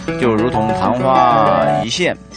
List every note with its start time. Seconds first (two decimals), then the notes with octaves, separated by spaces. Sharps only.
0.08 E3
0.23 A2
0.38 E3
0.54 C#2 F#5 A5
0.69 F#3
0.85 B2
1.00 F#3
1.15 E4 E5 G#5
1.31 D3
1.36 C#5
1.46 A3 D5
1.57 E5
1.62 D3 F#5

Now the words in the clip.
就如同昙花一现